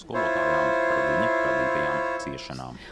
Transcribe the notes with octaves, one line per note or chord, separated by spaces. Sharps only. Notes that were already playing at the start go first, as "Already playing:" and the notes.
E4 F4 C5 C#5